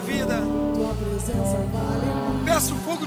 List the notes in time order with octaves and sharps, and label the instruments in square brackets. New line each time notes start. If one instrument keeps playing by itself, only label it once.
[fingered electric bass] D1 A3 [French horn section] B3 D4
[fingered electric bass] A#1
[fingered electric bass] A#1 G2 C3 [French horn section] G3
[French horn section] G#2 C#3
[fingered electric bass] G1 C4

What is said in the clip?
vida. Peça o fogo